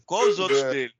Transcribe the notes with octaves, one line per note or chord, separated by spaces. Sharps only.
G#4
G#4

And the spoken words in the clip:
Qual os outros é. dele?